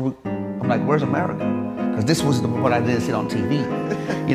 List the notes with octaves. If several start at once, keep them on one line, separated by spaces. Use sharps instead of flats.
G#2 G3 D4 G4
G#2 D#3 G3 B3 D#4
G#2 D#3 G3 B3 D#4
G#3 B3 F4 C5 D#5
G#3 B3 F4 C5 D#5
G2 D#3 B3 D#4 G#4
G2 D#3 B3 D#4 G#4
F3 G#3 B3
F3 G#3 B3
D#3 G#3 C4 F4
D#3 G#3 C4 F4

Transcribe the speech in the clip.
we, I'm like, where's America? Because this was the, what I didn't see on TV. you